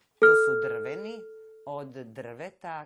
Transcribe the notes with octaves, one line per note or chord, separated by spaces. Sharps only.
A4 F6